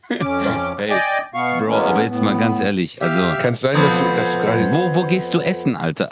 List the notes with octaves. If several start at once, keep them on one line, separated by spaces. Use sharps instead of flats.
F2 C#4 D6
D5 D#5 G5 G#5 D6
B2 B3 F5 C#6
E3 F#3 G#3 A#3 B3 C#4
A2 B3
G4 E5 F5
F2 B3 C4